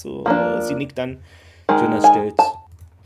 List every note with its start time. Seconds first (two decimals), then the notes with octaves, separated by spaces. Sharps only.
0.26 F3 A#3 D4
1.69 D#3 G#3
2.04 G#5
2.39 A5